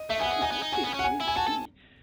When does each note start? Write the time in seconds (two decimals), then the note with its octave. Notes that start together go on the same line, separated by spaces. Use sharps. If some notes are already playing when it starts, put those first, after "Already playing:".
Already playing: D#5
0.10 A3 E5
0.19 B3 G#5
0.26 F#5
0.31 G#4
0.41 D#4 G#5
0.52 B3
0.63 D#4
0.72 F#4 G#5
0.84 B3
0.94 C#4
0.99 F#5
1.04 G#5
1.20 E4
1.28 G#5
1.36 F#4 A5
1.47 A4